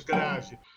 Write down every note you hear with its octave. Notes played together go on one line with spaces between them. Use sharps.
D3 F#3 G5